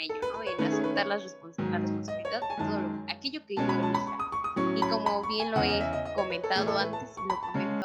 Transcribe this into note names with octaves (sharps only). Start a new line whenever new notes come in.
A4
B4
B4
C#5
D#3 A3 C#4 B4
G#4
B4
C#5
G#2 D#3 F#3
D#5
C#5
A5
G#5
F#2 D#3 G#3 A5
B2 G#3 C#4 A5
B5
A5
B5
C#6
D#6
C#6
D#6
A2 F#3 C#4 C#6
B5
B5
C#6
G#5
E2 C#3 E3 F#5
D#5
E5
D#5
D#5
C#5
B4
A4
A2 E3 A3 G#4
A4
B4
A5
C#6
B5
A5
C#3 G#3 C#4